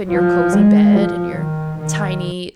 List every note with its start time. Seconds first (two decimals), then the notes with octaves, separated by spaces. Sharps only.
0.11 F3
0.53 G#3
0.95 F3
1.37 D#3
1.79 D#3